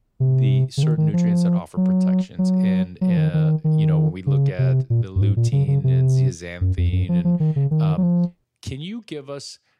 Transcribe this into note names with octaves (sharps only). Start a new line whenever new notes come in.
C3
C#3
D#3
D#3
F3
F#3
F#3
F#3
F3
D#3
D#3
D#3
C#3
C3
A#2
F#2
G#2
A#2
C#3
C#3
C3
F#2
F2
F#2
F3
F3
D#3
C#3
D#3
F#3
F3